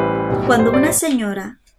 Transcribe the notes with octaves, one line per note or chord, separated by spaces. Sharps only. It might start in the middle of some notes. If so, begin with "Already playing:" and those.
Already playing: A1 A2 E3 G3 B4 C5
B1 A2 G3
C5
D5